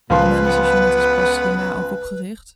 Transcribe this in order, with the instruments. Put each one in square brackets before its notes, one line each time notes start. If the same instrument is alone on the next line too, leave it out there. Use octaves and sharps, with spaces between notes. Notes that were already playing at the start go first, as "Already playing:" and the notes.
[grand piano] C#2 F3 C6 [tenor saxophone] A#2 [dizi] B4
[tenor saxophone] B3